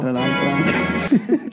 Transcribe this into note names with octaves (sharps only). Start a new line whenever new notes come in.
E2 D#3 F#3 C#4 B4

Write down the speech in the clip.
tra l'altro, anche.